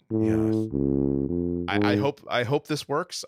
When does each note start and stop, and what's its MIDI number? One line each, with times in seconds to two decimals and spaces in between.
0.11 0.65 45
0.72 1.27 37
1.29 1.65 41
1.71 2.00 44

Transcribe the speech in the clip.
yeah. I, I hope I hope this works.